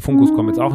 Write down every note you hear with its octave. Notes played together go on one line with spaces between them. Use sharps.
C#4
D#4
E4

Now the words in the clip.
Funkos kommen jetzt auch